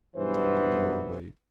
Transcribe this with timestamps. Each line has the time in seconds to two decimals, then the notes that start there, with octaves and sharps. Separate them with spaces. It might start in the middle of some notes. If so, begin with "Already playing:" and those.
0.16 B1 G2 E3 B3 B4 C5